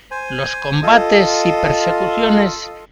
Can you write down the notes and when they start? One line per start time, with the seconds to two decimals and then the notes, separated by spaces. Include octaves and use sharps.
0.11 C5 G#5
0.83 F4 A4 D#5